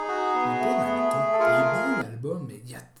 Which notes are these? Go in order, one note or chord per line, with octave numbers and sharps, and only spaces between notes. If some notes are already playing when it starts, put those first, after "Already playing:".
Already playing: D#4 G#4
F#4
B3
A3
A3
A3
A4
F4 G#4 A#4
F4